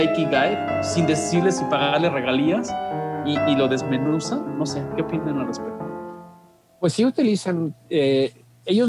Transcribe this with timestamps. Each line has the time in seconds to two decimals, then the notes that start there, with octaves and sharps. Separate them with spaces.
0.01 G#3 E5
0.23 E3
0.34 F5
0.46 G2
0.68 G1 E5
0.90 G#3
1.01 F5
1.12 E3
1.35 C4 G5
1.57 G3 G#5
1.79 D#3 G5
2.02 F#2
2.24 C4
2.46 G3
2.68 G3 F#5
2.91 D#3
3.13 G2
3.35 G#1 E5
3.57 G3
3.80 D#3
4.02 A3
4.25 F3
4.46 C#3
4.69 C#2
4.91 A3
5.13 F3
5.35 C#4
5.58 A3
5.80 F3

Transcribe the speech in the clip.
Ikigai, sin decirles y pagarle regalías y, lo desmenuzan? No sé, ¿qué opinan al respecto? Pues sí utilizan, eh, ellos